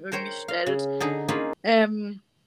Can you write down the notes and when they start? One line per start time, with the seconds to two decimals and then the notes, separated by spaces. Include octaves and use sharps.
0.12 A#4 C5 C#5 G5
0.48 F5
0.66 C#3
1.00 D3 D#4 G#4
1.28 A#3 C#4 D#4 F4 G#4 B5